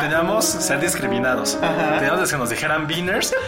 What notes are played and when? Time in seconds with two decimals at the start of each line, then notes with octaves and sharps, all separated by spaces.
0.14 F3 E4
0.43 D#4
0.58 F#3
0.73 D4
1.03 G3 D4
1.32 G#3 C#4
1.53 D#4
1.61 G#3 D4
1.90 D#4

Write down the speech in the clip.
Teníamos ser discriminados. Ajá. Teníamos que nos dijeran beaners.